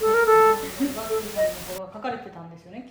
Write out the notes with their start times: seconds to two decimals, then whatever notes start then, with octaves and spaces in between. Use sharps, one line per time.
0.01 A4
0.14 A#4
0.26 A4
1.09 A4
1.36 D#5